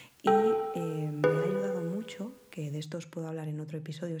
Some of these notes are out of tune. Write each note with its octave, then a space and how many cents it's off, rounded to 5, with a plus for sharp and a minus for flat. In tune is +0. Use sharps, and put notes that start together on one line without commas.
A4 +0 G5 +0
G#4 -10 B4 +10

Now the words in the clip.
y eh, me ha ayudado mucho, que de esto os puedo hablar en otro episodio